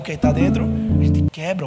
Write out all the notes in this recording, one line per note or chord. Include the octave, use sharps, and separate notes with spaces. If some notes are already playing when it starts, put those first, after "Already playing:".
E2 C#3 B3
C#4
A3
F2 D3